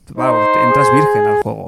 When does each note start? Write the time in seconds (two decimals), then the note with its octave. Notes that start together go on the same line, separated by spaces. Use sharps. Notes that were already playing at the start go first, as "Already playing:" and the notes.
0.17 D#4 C5
0.69 G#4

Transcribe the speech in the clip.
Bueno, entras virgen al juego.